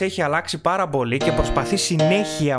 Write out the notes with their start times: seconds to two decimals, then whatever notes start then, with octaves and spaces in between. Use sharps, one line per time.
1.21 A#2 D#3 F4
1.99 D#3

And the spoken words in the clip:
έχει αλλάξει πάρα πολύ και προσπαθεί συνέχεια